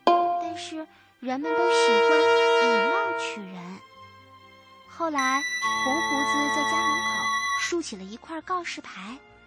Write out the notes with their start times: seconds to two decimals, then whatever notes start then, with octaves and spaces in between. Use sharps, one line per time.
0.07 F4
1.44 E4 A#4
5.18 B6
5.62 A2 A5 C#6